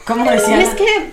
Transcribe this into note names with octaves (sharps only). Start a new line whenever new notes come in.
F5
D#5
B4
G#4
A5